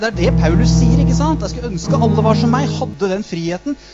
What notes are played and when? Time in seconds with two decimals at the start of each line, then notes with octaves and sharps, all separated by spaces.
0.12 B1 D#3 E3
1.84 F#2 D#3 G#3 A#3